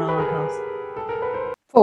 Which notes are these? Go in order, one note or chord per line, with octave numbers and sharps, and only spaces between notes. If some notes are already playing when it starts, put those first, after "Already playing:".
Already playing: G4 A4
B4
G#4 A#4
A4
A#4
B4
C5